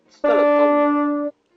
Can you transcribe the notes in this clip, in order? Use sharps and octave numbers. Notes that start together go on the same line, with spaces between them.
D4